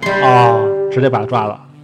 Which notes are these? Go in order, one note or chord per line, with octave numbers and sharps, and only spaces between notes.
G3 C6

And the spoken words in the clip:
哦，直接把他抓了，